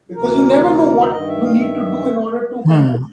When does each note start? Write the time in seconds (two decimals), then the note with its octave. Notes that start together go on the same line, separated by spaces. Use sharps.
0.15 D2 C3 E3 A#4
1.12 G2 D#3 D#5
1.28 E5
1.43 F5
1.60 E5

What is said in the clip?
Because you never know what you need to do in order to hmm, kind of-